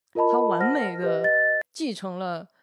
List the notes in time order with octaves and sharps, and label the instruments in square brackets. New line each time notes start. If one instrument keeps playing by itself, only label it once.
[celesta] F4 A#4 D#5 A5 B5
C5 F#5 F6 A#6
G4 B4 D#5
D#5 A6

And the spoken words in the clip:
它完美的继承了